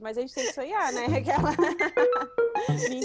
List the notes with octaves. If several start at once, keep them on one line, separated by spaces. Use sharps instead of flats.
G#2
A1
F4
C7
B4
E6
A#4
G#5
D3